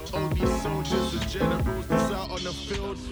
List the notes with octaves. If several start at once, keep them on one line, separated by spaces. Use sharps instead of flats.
D#3
F#3 A3 C4
D#3
F#3 A3 C4
A2
E3 A3 C4
A2
E3 A3 C4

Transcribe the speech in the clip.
All these soldiers and generals that's out on the field.